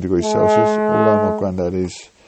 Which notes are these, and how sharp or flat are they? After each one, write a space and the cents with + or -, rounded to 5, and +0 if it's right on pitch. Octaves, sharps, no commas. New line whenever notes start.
G#3 +45